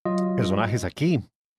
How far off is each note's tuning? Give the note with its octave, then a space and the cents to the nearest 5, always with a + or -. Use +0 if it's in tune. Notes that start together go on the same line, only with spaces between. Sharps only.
F#3 +15 F4 +0 D#5 +0